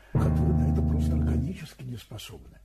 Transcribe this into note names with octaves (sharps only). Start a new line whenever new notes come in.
D#2 A2 C3